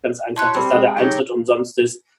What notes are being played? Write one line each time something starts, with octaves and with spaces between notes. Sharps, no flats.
E4 F#4 C#5 A5 C6 F#6
G3 C4 B5
G#3
C#3 F#3 D#4 G4 C#5